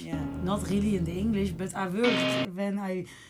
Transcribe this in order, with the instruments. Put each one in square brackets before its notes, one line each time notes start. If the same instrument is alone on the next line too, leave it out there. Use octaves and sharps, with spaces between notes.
[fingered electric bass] E1 D#2 C#4
[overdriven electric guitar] C3 D#4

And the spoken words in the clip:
Yeah. Not really in the English, but I work when I